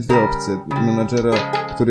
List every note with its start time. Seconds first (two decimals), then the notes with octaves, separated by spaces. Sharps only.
0.09 C#3 G3 A#4
0.71 C#3
0.76 G3
1.32 C#3 F3 G#3 G#4
1.53 G#4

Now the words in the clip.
dwie opcje. Menadżera, który